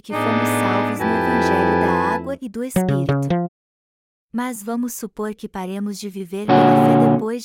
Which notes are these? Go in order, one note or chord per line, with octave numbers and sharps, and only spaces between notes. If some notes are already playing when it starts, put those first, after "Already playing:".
A2 B3 D4 D#4 G#4
F2 E4 G4 B4 G#5 A5
F#3
C#3
C#3
F3
A#2 D3 C#4 F#4